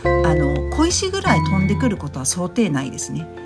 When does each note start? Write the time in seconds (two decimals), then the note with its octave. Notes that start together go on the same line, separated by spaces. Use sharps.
0.04 C#2 F4 C5 B6
1.26 F2 D#3 B5 C#7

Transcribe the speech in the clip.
あの小石ぐらい飛んでくることは想定ないですね。